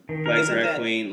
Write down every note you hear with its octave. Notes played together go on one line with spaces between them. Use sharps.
D#3
A#4